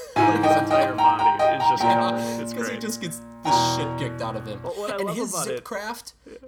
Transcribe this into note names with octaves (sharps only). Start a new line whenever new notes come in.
G#2 E3 E5 G#5
D#5 G5
D#5 G5
G5 A#5
G5 A#5
D#5 G5
G5 A#5
A#2 G5 A#5
E2 B2 G5 A#5